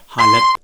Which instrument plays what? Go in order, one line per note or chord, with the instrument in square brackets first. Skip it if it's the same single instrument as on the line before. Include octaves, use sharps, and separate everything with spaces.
[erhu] C6